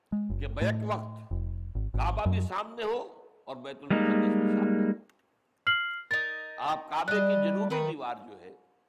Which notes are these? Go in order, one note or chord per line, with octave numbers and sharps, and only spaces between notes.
G#3
F#1
A2
F1
G#1
G#1
F#2
G3 G#3 A#3 D#4
F6 C7 F#7
D#4 A#4 A6
G3 D4 D#5 F#6
D#3 A3 B4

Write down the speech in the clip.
کہ بیک وقت کعبہ بھی سامنے ہو اور بیت المقدس بھی سامنے ہو۔ آپ کعبے کی جنوبی دیوار جو ہے،